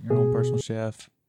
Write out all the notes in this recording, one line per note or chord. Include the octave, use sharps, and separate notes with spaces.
B2 G#4